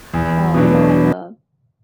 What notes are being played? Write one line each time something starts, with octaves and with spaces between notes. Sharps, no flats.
E2
B2 F#3 B3 D4